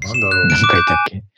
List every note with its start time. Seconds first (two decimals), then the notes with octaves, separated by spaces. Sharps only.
0.02 C7
0.14 E7
0.31 F#6
0.50 D7
0.64 D6
0.75 G6
0.88 G#5